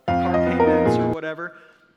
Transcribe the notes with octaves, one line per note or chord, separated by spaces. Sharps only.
F2 F5
F3
D#5
B3
A#4
D#4
A#2 G#4